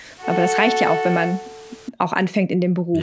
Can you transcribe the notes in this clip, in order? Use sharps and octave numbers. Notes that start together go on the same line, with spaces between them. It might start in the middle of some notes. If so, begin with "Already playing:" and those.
F#4 A4